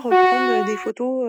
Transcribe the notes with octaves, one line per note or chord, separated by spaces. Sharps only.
F#4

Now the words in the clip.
reprendre des photos